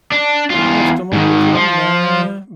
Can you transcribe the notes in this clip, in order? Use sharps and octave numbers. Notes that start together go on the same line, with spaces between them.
D4
E2 F4
G#2 D#3
F3